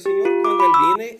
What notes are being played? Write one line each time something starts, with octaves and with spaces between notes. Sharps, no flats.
G4
F4
D6
B5
E6